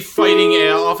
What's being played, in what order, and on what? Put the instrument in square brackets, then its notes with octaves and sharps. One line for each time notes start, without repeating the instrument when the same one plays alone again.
[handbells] E4 G#4